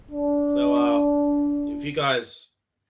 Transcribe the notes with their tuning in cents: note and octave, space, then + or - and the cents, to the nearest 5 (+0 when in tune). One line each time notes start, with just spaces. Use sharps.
D4 -20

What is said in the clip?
So, uh, if you guys